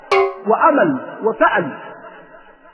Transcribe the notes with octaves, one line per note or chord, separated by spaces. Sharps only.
G4 C#5 F5 C6 C#6 D#6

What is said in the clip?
وأمل وفأل